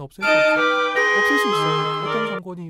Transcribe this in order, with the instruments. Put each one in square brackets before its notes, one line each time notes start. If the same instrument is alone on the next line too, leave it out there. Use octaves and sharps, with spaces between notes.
[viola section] D#4 D#5 A5 [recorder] F6 [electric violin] D7
[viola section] B4 G5 [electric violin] D6
[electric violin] G#4 C6 [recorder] A#6
[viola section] D#3 [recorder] E6
[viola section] A#4 D5